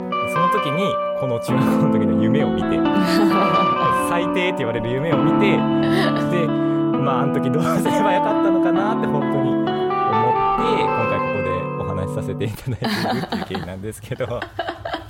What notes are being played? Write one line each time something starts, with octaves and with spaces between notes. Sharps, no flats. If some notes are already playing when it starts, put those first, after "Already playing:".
Already playing: F#3 B3
D5
C5
D5
E3 A3 C4
F#4
E4
D4
E4
F#3 B3 D5
D5
C5
D4
D3 A3 C4 E4
E4
D4
E4
E3 B3
D4
E4
D3 A3 C4 F#4
E4
F#4
G4
A4
G4
D3 F#3 B3 A4
C5
C5